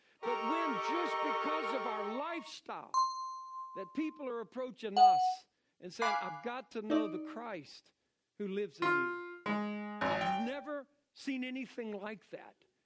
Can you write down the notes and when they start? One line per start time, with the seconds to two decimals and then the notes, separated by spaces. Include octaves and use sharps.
0.23 G4 A4 A#4 D#5 A#5 C#6
2.94 C6
4.97 F#5
6.02 F5 G#5 B5 D6 F#6 C7
6.90 D#4 D5
8.82 F4
9.46 G#3
10.01 G#1
10.21 G5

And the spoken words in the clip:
But when just because of our lifestyle that people are approaching us and saying, I've got to know the Christ who lives in you. I've never seen anything like that,